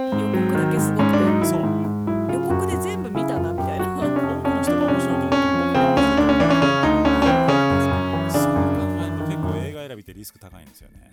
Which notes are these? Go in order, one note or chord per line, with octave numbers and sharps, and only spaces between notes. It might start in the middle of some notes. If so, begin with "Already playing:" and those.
Already playing: C4
G#2
F#3
D#3
G#2
G#2 C#4
D4
F#3
D#4
D#3 E4
G#2
G#2
F#3 E4
C#3 F4
F#2 F#4
F#2 F#4
F#3
C#3 E4
F#2 F4
F#2 G4
F#3 F#4
C3 D4
C#4
F2
F2 C#4
F3 D4
D4
C3 C#4
F2
F2 C#4
F3
C#3 C4
D2 C#4
D2 D4
C#4
E3 D4
C#4
C#3 C#4
D2 D#4
D2 C#4
C#4
E3 C4
C#3 C#4
F#2
F#2
E3
C#3 D4
F#2
F#2
E3
D#3
F#2